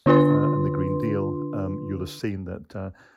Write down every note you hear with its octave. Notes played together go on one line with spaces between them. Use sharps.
D3 D4 F4 B4 C6